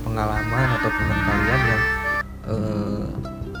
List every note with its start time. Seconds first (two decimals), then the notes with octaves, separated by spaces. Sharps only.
0.36 D#4
0.47 D#4
0.57 F4
0.67 D4
0.78 D#4
0.89 D#4
0.99 D#4
1.10 D4
1.21 D#4
1.31 F4
1.42 D#4
1.52 G4
1.63 A4
2.05 D5